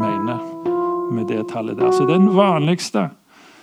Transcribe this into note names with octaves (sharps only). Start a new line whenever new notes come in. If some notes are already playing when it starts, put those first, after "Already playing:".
Already playing: E4
F4
F#4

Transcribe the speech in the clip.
mener med det tallet der. Så det er den vanligste